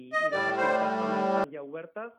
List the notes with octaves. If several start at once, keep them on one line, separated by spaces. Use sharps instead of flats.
D#5
A2 G3 D5
C5